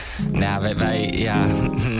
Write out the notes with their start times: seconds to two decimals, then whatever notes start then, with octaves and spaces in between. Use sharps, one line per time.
0.19 D3 F3 G#3
0.77 F3 C4 F4
1.34 D#3 G3 C4 D#4 G#4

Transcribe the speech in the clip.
nou, wij, wij, ja,